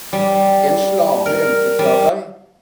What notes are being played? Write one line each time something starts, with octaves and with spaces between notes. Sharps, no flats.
G3
A#4
G3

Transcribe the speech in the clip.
En slave rømte fra deg.